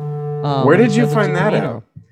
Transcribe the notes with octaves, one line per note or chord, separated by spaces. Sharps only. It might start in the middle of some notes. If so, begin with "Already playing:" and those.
Already playing: D3
D#3